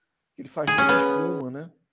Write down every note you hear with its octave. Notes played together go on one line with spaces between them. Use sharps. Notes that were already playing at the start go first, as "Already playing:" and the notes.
G#4
C#4
B3